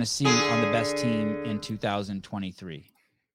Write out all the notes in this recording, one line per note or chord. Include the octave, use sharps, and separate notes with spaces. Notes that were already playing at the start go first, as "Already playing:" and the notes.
D3 G#4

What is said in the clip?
to see on the best team in 2023.